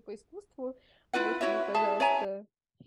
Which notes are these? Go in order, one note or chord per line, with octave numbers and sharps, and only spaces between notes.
E4 F4 B4 F#5
E4 F#4 C#5 E5
G#4 E5 A5
C#5 E5 G#5 A#5